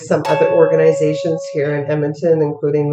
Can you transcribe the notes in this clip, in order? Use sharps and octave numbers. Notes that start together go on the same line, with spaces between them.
C#5 A5